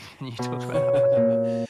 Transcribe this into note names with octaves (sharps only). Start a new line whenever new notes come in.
B2
C#5
A#2